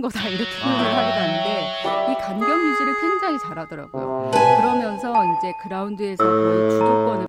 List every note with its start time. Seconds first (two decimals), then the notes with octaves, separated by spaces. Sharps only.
0.21 F#3
0.79 C#5 E5 G5
1.84 G3 D5 E5
2.41 G#4
3.94 C3
4.33 B4 G#5 A5
5.15 A5
6.20 A2 E6
6.81 A#5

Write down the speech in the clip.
거다 이렇게 표현을 아. 하기도 하는데 이 간격 유지를 굉장히 잘하더라고요. 음흠. 그러면서 이제 그라운드에서 거의 주도권을